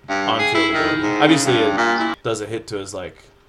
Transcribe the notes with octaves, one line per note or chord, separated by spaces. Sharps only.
G2
G#4
E4
D#3
G#2
C#3
G2
A#2
E4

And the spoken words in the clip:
on-field ability. Obviously, it does a hit to his like